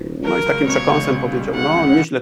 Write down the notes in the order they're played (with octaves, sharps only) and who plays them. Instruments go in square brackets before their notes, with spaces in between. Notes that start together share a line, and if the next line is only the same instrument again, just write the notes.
[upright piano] F#3 [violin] A#4
[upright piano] C#2
[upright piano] B2 [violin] C#5
[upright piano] C#2
C#3
G3
[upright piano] E1 [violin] F#5
[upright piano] E2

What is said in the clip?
no i z takim przekąsem powiedział, no nieźle